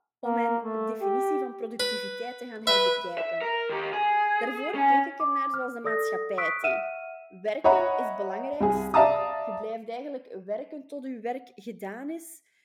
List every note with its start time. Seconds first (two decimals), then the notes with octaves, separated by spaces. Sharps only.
0.24 A#3
0.64 A3
1.02 G4
1.80 B4
2.67 B4 E5
3.18 E5
3.41 A#4
3.69 D#3 G4
3.93 G#4
4.75 C#4 G#5
5.20 D6
5.54 F6
5.84 A4 D5 D#6 E6 A#6
6.38 C#6 D#6 E6 F#6 B6 D7
6.64 E5 F#5 E6 F6 D#7 E7
7.64 C#5 D#5 E5 F#5 A#5 B5
8.61 C2 G#4
8.94 D5 E5 F5 A5 A#5 D#6